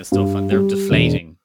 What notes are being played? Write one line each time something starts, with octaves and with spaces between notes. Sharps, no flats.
G2
G3
E1